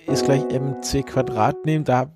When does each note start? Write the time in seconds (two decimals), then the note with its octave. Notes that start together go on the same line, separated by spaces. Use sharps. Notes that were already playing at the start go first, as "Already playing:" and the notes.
0.08 B3 C4 F#4 G#4 D#5 E5
1.14 F#4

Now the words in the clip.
ist gleich mc Quadrat nehmen, da